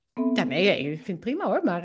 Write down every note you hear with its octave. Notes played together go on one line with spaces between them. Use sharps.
B3 C4 A4 E5 B5